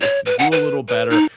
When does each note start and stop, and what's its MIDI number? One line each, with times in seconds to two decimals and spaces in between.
0.01 0.20 73
0.26 0.36 71
0.39 0.47 78
0.52 0.76 71
0.89 1.06 71
1.10 1.24 63